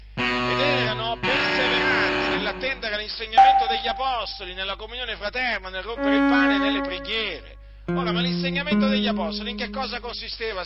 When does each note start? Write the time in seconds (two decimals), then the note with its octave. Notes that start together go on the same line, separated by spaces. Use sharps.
0.19 B2
1.24 F#3 D4
3.38 G5
5.99 C#4
7.88 F3
8.71 G#3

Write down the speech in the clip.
ed erano perseveranti nell'attendere l'insegnamento degli apostoli, nella comunione fraterna, nel rompere il pane e nelle preghiere. Ora, ma l'insegnamento degli apostoli in che cosa consisteva